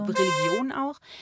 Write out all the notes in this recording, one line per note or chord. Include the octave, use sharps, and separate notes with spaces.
C5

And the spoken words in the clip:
alle Religionen auch.